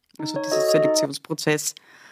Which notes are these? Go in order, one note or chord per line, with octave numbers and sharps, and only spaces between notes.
D#4
C#5
F#4 A4 D#5
D#5
D#4